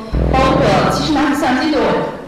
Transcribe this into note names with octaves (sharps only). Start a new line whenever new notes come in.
E1 B1 D3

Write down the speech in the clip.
包括其实拿起相机对我